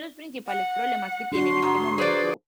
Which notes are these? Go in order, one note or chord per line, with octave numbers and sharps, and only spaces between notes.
F#5
D4 F#4 C6
G#2
G#4 B4 C5 D5